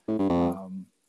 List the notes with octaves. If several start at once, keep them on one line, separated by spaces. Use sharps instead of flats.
A2
G2
F2